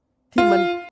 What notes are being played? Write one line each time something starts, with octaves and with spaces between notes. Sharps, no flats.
F4